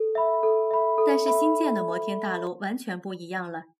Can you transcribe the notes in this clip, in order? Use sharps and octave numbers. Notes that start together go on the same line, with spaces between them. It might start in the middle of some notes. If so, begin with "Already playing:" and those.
Already playing: A4
E5 B5
A4
E5 B5
A4
E5 B5